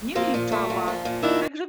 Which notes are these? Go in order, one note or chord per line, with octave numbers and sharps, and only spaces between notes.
F3 A#3 C4
A#2
A3
A#2
F3
A#2
D#3 D4 E4